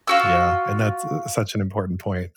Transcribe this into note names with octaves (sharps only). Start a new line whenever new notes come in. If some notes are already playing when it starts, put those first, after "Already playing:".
F4 F#4 E6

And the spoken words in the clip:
Yeah, and that's uh, such an important point.